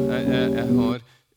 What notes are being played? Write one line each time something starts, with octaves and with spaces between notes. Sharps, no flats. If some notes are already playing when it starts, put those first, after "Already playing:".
Already playing: D#2 C#3 G3 C#4
D#2 C#3 G3 C#4
E2 B2 G3